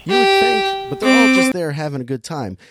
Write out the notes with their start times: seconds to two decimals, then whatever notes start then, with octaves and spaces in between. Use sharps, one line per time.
0.10 G4
1.03 C4 D6